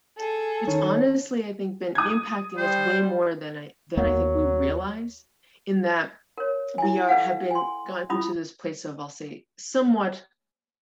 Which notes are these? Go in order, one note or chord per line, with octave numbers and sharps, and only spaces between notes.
G#4 A4
D#3 C#4
D#6 G#6
G3 C5
D#2 F#3 A#3 B3
A#4 C#5
E4 G#5
A4 B4 F5 F#5
G#5 C6
C#4 E4 F4 B5 D#6